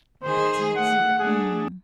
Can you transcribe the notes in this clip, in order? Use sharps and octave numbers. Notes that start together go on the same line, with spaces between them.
D#3 G#4 C5
A3 F#5
A3 D4 G#4